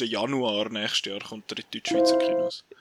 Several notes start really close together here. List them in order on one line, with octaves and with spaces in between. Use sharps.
F5 E4 C5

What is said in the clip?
Januar nächstes Jahr kommt er in die Deutsch-Schweizer Kinos.